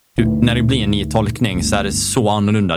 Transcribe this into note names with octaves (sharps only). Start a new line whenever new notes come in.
D2 A2 D#3 E3
G1 D2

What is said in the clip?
du, när det blir en ny tolkning så är det så annorlunda.